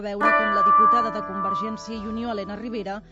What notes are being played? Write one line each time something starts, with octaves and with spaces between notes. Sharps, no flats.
D4 E4 D5